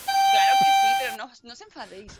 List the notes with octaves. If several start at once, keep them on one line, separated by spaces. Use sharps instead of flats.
G5